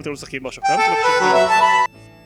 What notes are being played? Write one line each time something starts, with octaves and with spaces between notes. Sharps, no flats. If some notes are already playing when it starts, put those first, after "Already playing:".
G5
A4
A4
B4
F#3
E5
A5
B5